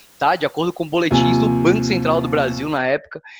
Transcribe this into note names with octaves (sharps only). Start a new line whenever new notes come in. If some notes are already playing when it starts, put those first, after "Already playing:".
D#2 C3 F3 G#5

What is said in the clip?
tá? De acordo com boletins do Banco Central do Brasil na época.